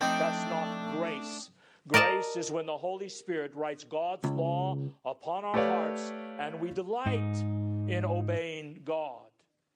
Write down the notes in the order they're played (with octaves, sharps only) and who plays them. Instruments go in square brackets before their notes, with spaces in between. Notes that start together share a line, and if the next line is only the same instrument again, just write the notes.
[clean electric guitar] F3 G5 [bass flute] A3 [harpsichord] C4 D#4 [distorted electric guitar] D4
[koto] A#4 D5 D#5 A5 A#5
[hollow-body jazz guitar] C#2
[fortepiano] A3 G4 B4 C#5 D5 F5
[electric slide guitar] G#2 D#4